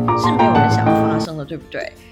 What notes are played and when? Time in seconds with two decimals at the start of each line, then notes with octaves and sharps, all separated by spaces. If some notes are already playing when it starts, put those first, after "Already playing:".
Already playing: A#1
0.08 A#2 A#5 D6
0.24 A#1 A5 C6
0.39 A#2 G5 A#5
0.55 A1 F#5 A5
0.71 A1
0.86 A2 D#5 G5